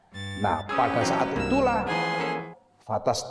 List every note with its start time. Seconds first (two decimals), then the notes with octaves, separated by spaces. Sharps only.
0.13 G2 A6
0.69 C#4 G4 G#4 B4 D#6 E6 G#6
1.01 E3 F#3 C4
1.36 C2 G2 A#3 E6
1.86 E3 F3 G#4 G#5 C6
2.19 A#3 C#4 A4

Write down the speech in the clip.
Nah, pada saat itulah fatas